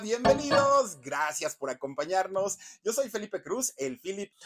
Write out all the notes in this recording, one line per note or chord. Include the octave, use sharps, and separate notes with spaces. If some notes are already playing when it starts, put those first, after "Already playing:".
G#2 C#3 C#4 F5 A5 C#6
D#4 C#5 D5 F#5 G#5 A#5